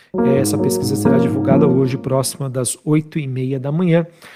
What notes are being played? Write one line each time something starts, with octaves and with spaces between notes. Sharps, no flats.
F#3 A#3
G#2
F#3 A#3
G#2
F3 A#3 C#4
G#2
F3 A#3 C#4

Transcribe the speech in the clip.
Essa pesquisa será divulgada hoje, próxima das 8 e meia da manhã.